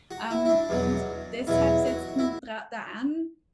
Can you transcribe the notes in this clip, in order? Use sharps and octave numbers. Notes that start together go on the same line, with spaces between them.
F#4
E4
E4
D4
E2 B2 F#3
E2 B2 F#3 E4
F#4
E4